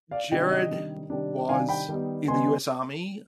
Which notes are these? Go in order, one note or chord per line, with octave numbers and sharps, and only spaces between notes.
D5 F5
C3 D#3 G3 D4 D#5 G5
D#5
C3 D#3 G3 D4
C3 D#3 G3 D4
C3 D#3 G3 D4 F5 G#5
G5 B5
D#3 G3 B3 D#4
D#3 G3 B3 D#4 G#5 C6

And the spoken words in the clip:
Jared was in the US Army.